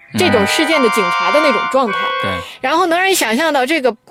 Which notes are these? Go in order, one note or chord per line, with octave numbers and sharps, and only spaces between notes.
A4 A#4 D#5 F#5 G5 B5
C5 F5 F#5 A#5 C6 D6
B4 C5 C#6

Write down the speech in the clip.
这种事件的警察的那种状态。对。然后能让你想象到这个。